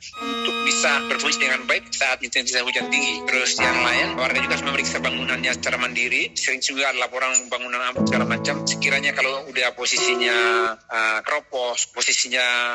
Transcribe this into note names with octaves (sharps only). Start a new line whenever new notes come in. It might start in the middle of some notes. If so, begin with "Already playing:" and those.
A#3 D#6
A5
B3 G#4
E2 A2 F3 B3
C#4
A2 E3 C#5
F4 F#4 C#5 E5